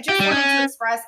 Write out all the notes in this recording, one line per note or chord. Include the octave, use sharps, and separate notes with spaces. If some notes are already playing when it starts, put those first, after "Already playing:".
G4
G3
C#4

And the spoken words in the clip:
just wanted to express